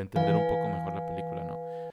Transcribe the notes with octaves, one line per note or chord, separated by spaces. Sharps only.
E3 B4 F5 G#5